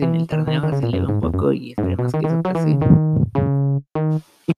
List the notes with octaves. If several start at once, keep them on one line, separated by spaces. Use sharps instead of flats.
E3
D#3
D#3
D#3
C#3
A#2
F#2
G#2
E2
F#2
G#2
F#2
B2
D#3
D#3
E3
F#3
E3
D#3
C#3
D#3
C#3
D#3